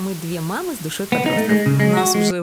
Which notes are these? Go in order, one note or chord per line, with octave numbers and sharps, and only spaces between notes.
B3
D#4
A3
G#3
C#3
G#3
F#4
G#3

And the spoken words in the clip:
мы две мамы с душой подростков. У нас уже